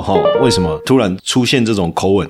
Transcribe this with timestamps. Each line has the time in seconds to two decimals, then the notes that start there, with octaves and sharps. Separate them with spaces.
0.15 G#4
0.25 D5
0.35 A#4